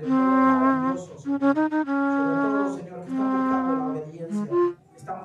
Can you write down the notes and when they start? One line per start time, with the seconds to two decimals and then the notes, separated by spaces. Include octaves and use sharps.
0.04 C4
1.25 C#4
1.40 C#4
1.56 D#4
1.71 D#4
1.86 C#4
3.07 C4
4.30 G#3
4.50 F4